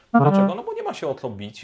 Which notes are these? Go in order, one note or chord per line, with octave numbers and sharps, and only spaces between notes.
A#3
C#3
D3
G3